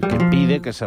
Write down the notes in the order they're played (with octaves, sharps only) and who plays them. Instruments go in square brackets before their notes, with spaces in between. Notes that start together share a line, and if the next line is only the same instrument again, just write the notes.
[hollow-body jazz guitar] G3
A#2
F3